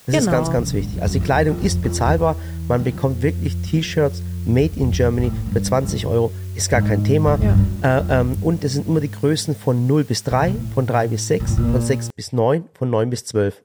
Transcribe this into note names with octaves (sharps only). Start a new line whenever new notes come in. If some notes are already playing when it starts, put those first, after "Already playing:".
A#2
C#3
C3
C#3
D#3
C#3
D3
G#2
F2
F#2
F2
E2
F2
F2
F2
E2
F#2
F2
F#2
F2
E2
E2
F2
F2
G#2
G#2
A2
G2
F2
G2
F#2
G#2
A#2
A2
G#2
G2
F#2
F2
F2
F2
F#2
G2
G#2
B2
A#2
A2
A#2
A2
A#2